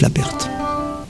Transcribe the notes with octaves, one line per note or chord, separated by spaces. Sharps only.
G4
E4
D4
C3 G3 C4
D4
E4